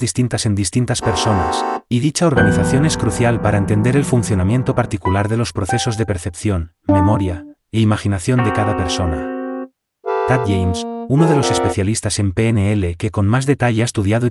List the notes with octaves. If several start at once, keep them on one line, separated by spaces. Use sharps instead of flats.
A#3 C4 D#4 F#4 G4 A4
A1 F#2 B3 F#6 G6
B5
G5
D4
C4 F#4 G4 A#4
G4 A4 B4 F5
A#3
E3 F#3 F4 G#4 A4 G#5
C4 F4 A#4 D5 E5 F#5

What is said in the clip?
distintas en distintas personas, y dicha organización es crucial para entender el funcionamiento particular de los procesos de percepción, memoria e imaginación de cada persona. Tad James, uno de los especialistas en PNL que con más detalle ha estudiado y